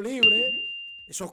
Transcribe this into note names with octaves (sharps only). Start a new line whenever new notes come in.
F7